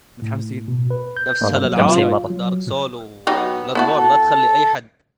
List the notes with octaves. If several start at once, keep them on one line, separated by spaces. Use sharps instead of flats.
A2
B2
B4
G6
A#3
F#3
F4
F#3
F#3 B3 D#4 G4
B3 E4 F#4 A5
A4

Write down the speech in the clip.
متحمسين نفس هالالعاب. Dark Souls و Bloodborne لا تخلي أي حد